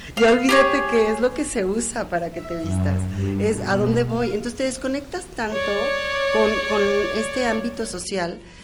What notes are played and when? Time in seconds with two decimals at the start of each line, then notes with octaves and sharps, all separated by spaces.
0.17 F5
0.49 G4 G#4 C#5
2.30 E5
2.61 F#2
3.09 G2
3.52 B2
4.04 F5
5.53 C#5 D5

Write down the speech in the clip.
Ya olvídate que es lo que se usa para que te vistas. Es a dónde voy. Entonces te desconectas tanto con, con este ámbito social